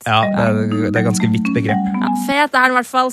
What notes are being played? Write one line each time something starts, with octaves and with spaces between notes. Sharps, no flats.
G3 D#5
A#3
D#4
F#3
A3
C#4
G3 F#5
B3
G#5